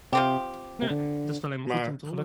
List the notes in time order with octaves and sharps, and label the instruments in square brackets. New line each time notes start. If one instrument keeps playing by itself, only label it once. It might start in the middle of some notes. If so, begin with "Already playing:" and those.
[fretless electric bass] C3 [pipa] F3 C4 G4
[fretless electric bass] C3
D3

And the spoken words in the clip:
Ja, dat is alleen maar, Maar goed om te horen.